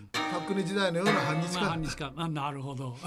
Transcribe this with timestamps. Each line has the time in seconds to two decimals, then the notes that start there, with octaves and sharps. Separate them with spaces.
0.14 C4 D#4 A#4 D5
1.06 F3 B3 C#4 D4 C5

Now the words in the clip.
パク・クネ時代のような反日か。まあ、反日か。あなるほど。